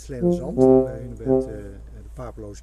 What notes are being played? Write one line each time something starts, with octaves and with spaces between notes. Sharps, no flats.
F3
C3
C3